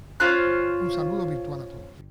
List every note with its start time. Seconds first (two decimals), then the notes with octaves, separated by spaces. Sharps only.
0.20 C#4 F4 C5 F#6